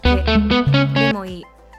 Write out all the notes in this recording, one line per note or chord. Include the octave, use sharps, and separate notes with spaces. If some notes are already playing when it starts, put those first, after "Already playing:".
D2 B3
A3
G#3
B3
C#3
C#4
C#4